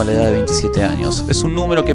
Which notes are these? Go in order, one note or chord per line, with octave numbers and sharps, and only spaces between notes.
D4
B4
G#4
G#4
D4
F4
D4
F4
F4
D#5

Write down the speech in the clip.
a la edad de 27 años. Es un número que